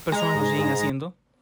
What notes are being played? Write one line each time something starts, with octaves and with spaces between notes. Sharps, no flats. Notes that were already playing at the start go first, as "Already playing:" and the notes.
G#3 A#5
G#2
G#2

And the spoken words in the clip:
personas lo siguen haciendo